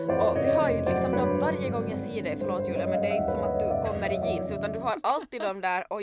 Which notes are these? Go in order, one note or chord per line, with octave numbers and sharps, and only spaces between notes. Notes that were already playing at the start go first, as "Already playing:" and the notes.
Already playing: E3 B4 C#5
F2 C5 D5
C#3 C#5 D#5
F1
F#3 C5 D5
G2 B4 C#5
D3
G#1
C4
D3
G3 C5
C5
F#2
C#5 D#5
G3 D#5 F5
E5 F#5
D#2
B4 C#5
D3 C#5 D#5
F1 D5 E5
F#3 D#5
E5
C#5 D#5
E2 D5 E5
C#3